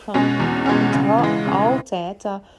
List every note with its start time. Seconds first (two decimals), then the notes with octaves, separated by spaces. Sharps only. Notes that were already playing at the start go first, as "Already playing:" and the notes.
0.14 B2 G#3 C#4
0.40 E2
0.66 B2 G#3 C#4
0.93 C#3
1.18 E3
1.24 G#3
1.46 C#3